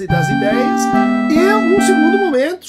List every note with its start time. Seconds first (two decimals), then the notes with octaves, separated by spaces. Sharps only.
0.09 C#3 E3 G5
0.31 A#3 C#4
0.51 A#3 C#4 G4
0.93 G#3 B3 E5
1.36 A#3 C#4 E5
1.77 A#3 C#4 G5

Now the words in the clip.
e das ideias, e um segundo momento